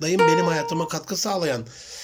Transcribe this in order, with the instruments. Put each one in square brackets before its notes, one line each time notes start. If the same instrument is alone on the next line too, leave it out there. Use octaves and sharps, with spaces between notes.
[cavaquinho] A#4